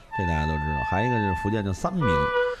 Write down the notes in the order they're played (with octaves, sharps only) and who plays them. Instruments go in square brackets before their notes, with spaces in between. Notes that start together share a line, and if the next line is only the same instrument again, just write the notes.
[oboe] A5
[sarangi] B4 [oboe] D6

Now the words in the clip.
这大家都知道，还一个是福建的三明，